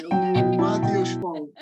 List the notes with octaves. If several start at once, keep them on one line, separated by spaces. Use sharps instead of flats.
F#3 G5
B2 G5
E4 A5
B2 G5